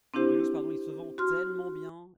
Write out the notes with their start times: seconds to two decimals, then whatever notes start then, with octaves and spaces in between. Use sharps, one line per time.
0.14 C4 D4 E4 G4 C5
1.18 F#4 C6 F6